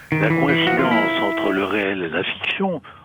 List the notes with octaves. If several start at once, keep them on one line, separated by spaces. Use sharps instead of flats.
D#3
E3
E3
F3 F#4
F4
A#3
E4